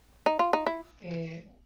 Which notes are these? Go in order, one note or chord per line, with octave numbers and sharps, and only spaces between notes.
D#4
F4
D#4
E4